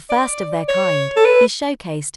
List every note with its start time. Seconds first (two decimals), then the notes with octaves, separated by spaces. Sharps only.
0.10 D5
0.68 C#5
1.16 A4
1.25 B4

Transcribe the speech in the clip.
first of their kind, he showcased